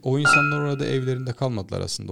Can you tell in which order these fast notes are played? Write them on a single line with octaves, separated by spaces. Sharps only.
F6 E6 D#7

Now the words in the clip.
O insanlar orada evlerinde kalmadılar aslında.